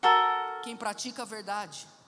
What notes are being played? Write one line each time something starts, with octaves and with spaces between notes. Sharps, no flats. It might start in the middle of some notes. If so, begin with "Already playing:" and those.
F#4 A4 A#4